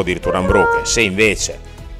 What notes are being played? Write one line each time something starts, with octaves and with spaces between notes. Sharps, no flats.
C5
D5
C#4
C#5
A#4